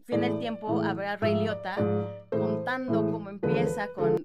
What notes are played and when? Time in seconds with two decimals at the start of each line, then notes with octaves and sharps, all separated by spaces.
0.12 A2 E3 G#3 D5
0.67 A2 E3 G#3
1.22 G#2 F3 G#3 E5
1.50 D5
1.77 G#2 F3 G#3 D5
2.32 A2 E3 G#3 C5
2.88 A2 E3 G#3
3.43 E2 D3 F3 G#3 B4
3.54 C5
3.66 B4
3.98 D3 F3 G#3 A4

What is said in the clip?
fui en el tiempo a ver a Ray Liotta contando cómo empieza con,